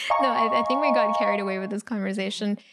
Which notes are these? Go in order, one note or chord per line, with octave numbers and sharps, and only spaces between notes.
D#5 F5 G#5 A#5 C#6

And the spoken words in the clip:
No, I, I think we got carried away with this conversation.